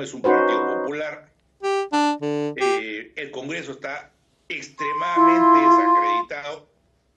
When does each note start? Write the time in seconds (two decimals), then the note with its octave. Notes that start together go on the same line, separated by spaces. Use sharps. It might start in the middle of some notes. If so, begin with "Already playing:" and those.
0.24 C#4 D#4 F#4 B4 C5
1.63 G4
1.93 D4
2.22 D3
2.60 G4
4.80 C6
5.16 E4 F4